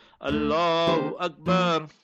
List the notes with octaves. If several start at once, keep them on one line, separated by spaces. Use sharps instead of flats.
D2 D3 A3
D#3 A#3 D4 G4 C5
F3 A#3 F4